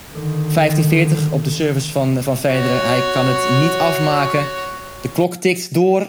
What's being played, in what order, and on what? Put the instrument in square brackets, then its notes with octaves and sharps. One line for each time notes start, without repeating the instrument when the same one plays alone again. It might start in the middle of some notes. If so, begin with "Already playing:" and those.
[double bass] D3 D#3
[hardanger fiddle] F#4 C#5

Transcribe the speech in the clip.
15-40 op de service van, van Federer. Hij kan het niet afmaken. De klok tikt door.